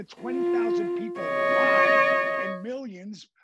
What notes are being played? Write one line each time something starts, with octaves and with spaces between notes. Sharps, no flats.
F4
C#5 D#5